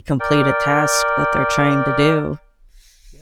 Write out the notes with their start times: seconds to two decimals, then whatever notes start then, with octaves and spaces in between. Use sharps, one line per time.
0.20 A#4 D5 G5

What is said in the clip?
complete a task that they're trying to do.